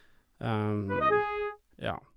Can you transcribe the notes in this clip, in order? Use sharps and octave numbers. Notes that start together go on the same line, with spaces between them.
B4
D#5
G#4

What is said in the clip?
um, ja.